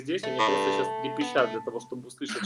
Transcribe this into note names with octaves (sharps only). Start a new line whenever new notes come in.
A3
A2
G2
B3
A3